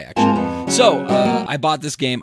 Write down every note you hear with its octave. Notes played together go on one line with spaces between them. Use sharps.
G#2 A#3 C4 F4 G#5 A5
F2 B3
C#3 F#3 C#4
G3 E4 F#4 A#4 D5 D#5
F#3 A#3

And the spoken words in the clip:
actually. So uh, I bought this game.